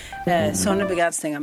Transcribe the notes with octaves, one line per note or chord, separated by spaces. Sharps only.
G5
F3
G#2
F#2
E4
D5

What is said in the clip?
Uh, sånne begrensninger.